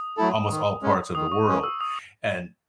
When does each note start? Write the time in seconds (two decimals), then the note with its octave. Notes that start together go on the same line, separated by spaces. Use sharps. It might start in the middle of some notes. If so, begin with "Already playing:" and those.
Already playing: D#6
0.17 F#3 A3 E4 A4
0.50 D#3
0.82 G#3 C#4
1.15 D#3 D#6
1.32 C#6
1.47 G#3 C#4 D#6
1.64 E6
1.80 D#6